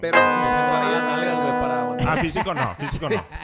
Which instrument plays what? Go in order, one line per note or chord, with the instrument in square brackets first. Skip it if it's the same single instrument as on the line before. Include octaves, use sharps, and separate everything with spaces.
[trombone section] D#3 B3 [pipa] G#3 C5 D#5